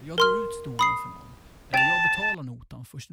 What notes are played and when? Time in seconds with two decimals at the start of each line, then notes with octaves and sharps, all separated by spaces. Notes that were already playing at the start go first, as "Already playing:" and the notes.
0.18 A#4 C6 F6
0.79 B5 D#6 C7
1.74 G5 A5 F7